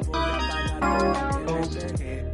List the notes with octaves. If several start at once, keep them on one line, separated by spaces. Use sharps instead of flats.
E4 D6 D#6 F#6 G6
A#5 D#6 G6 G#6
G3 C#4 F4 D#7
C#4
E3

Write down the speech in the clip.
voy a pagar por la que me pegué,